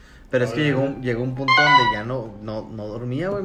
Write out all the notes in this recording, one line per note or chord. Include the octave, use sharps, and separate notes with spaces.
C6
F#5
B5